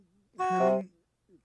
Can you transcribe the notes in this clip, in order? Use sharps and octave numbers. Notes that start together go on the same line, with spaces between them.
F#4
C3